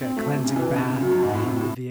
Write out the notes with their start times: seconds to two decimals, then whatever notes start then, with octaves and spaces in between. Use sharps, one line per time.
0.01 C4
0.17 A3
0.34 C3
0.44 C#3
0.56 E3
0.67 C#3
0.79 C3
0.90 C#3
1.01 F#2
1.11 F#2
1.23 G#2
1.33 A2
1.44 C3
1.56 A2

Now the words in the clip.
uh, cleansing bath would be